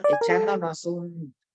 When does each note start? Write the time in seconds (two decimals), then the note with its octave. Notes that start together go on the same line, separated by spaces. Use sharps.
0.04 D5
0.13 G#5
0.21 A#4
0.30 A4